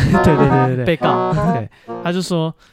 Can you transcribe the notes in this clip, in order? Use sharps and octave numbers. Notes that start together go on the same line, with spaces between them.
B2 F#3 F4
D#4
C#4
B3 D#4
B2 F#3 G#3 B3
G#3
A#3
A#2 F3 A#3